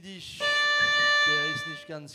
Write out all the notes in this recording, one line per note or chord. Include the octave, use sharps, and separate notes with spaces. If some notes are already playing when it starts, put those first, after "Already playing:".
D5